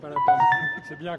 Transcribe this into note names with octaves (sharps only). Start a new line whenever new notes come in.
B5
F#5
A#5
A6